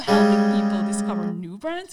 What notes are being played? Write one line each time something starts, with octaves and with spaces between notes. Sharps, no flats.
C#3 G3 G#3